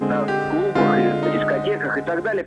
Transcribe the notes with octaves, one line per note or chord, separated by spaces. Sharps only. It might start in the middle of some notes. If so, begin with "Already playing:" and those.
Already playing: D3 G#3 C4 G#4
G4
D3 G#3 C4 F4
D#4